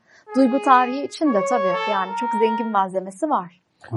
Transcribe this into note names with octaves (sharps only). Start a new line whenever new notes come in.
G#4
C#5
A4
A#4